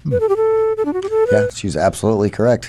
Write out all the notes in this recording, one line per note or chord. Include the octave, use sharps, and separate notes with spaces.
B4
A4
G4
A4
A4
D4
F#4
G4
A4
B4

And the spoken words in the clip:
Hmm. Yeah, she's absolutely correct.